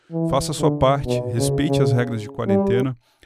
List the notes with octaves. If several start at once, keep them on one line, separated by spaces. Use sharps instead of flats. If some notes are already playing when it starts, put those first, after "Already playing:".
E3
D3
B2
C#3
C#3
G3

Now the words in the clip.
Faça a sua parte, respeite as regras de quarentena.